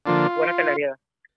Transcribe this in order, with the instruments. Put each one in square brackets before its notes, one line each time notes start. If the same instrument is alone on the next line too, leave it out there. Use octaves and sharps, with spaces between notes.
[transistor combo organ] D3 F3 A#3 D4 F4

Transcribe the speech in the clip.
Buenas tardes,